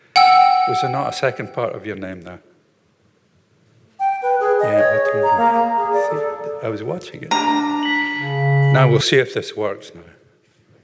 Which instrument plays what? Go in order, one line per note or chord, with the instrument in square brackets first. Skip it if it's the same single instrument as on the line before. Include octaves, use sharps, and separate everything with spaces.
[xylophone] F#5 G5 E6
[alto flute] G5
B4
G#4
D#5
C#5
G#4
A#5
A#3
A#5
G#4
D5
A4
[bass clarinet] D4 [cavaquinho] A#5
[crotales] B6 F#7
[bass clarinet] C#3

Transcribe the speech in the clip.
Was there not a second part of your name there? Yeah, Autumn Ray. See, I was watching it. Now we'll see if this works now.